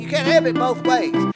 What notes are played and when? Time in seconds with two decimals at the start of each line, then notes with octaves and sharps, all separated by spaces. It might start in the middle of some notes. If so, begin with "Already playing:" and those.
Already playing: C3 E3
0.26 E4
0.56 D4
0.85 E4
1.14 C3 G3 E4